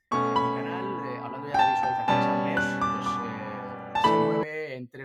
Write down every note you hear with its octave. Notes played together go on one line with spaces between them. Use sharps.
B2 A3 C#4 C#6
B5
G5
A5
G5
B2 G3 C#4 A5
F#6
D6
D6
A5
E3 A3 D4 B5